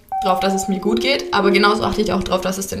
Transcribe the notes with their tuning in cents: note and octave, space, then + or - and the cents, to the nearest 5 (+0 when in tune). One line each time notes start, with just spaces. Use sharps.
G5 -30
F4 +30
F4 +30